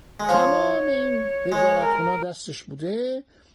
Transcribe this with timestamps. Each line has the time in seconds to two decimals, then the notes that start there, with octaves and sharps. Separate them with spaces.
0.20 G#3
0.28 F3 C#5
1.51 G#3 C#5
1.82 A#4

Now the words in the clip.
تمام این وزارت خونا دستش بوده